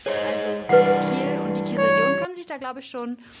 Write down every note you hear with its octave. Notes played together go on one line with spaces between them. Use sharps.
G#4 C5 C#5 D#5
E3 G3 D4 B4 F#5
C#5